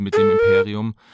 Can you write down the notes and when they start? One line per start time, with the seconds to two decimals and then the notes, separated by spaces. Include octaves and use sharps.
0.13 G#4
0.17 A4
0.39 A#4